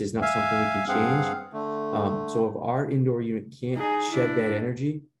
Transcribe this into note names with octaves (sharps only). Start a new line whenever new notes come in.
E5 F5 G#5
G2 C4 G#4 F5 F#5
D3 A3
D#4 G#4
D4 E4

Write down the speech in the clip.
is not something we can change. Um, so if our indoor unit can't shed that energy,